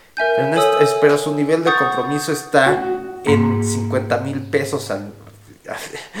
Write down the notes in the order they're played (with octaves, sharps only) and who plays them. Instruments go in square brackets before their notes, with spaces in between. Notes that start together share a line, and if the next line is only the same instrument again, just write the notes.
[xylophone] A#4 E5 G#5 G6
A4 C#5 G#5 D#6 E6
F#5 C#6 D#6 G6 A6
[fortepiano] F#4
[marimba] G#2 A#3